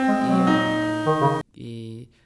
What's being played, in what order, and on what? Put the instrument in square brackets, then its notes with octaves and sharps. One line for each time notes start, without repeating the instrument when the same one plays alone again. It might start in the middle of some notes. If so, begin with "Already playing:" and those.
Already playing: [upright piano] C4
[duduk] G#3
G#3
F#3
[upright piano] D#4
[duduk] D#3
C#3